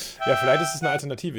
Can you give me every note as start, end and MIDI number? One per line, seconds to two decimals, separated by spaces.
0.21 0.73 76
0.21 0.73 79
0.83 0.96 78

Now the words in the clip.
ja, vielleicht ist es eine Alternative.